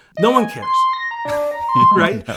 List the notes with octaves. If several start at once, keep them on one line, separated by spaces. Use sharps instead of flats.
D#5
G#5
C6
A#6
A#5
D4
A#5
C6
G#3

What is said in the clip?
no one cares. right?